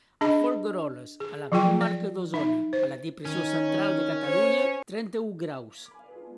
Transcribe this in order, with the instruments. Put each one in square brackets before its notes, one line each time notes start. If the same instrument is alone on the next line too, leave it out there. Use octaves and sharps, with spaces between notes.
[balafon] D4 G#4 D#5 B5
G#4
F3 F#3 F4 G#4 G5
D5
D#4 E5
C5
[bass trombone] D#3 [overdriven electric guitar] C#4
[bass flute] C5 [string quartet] C#5